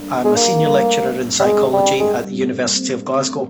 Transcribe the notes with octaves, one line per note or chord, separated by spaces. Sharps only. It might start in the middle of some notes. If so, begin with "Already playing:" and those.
G#3
A#3
G3
G#3
G3
G#3